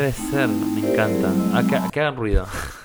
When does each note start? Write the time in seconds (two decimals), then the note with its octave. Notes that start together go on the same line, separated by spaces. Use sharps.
0.17 A3 C4 D#4 E4 G5
0.82 E4 G4 A#4 C5 D5 E5
1.04 F#3 G3 A3 C4 E4 G#4
1.38 F#3 G#3 C4 D#5 E6
1.68 G#5 A5 B5 C6